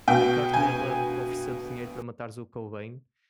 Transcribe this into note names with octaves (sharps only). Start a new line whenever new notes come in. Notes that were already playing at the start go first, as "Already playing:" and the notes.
B2 G5
G#5